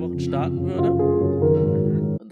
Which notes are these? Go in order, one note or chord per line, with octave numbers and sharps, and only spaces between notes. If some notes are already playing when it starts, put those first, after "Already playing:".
Already playing: F2
C#3
F#2
C#3
F#2 F4
C#3 G#4
F#2
D#3 A#4
G#2
D#3